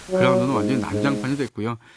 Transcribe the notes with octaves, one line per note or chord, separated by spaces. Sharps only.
F#3
G#2
G#2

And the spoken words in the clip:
그라운드는 완전히 난장판이 됐고요.